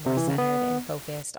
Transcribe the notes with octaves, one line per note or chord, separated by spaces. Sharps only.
C3
E3
C#3
B3